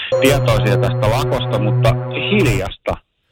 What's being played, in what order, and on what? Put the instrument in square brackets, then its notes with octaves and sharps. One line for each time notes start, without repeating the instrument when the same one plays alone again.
[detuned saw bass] B2 [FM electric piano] C5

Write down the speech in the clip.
tietoisia tästä lakosta, mutta hiljasta.